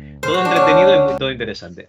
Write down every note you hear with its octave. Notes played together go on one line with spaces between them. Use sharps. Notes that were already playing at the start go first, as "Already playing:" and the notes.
C5
F#4
D4
C#4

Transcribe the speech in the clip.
Todo entretenido y muy, todo interesante.